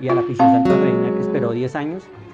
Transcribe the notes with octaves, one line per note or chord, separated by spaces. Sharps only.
F4
C4 F5
F#3 G#3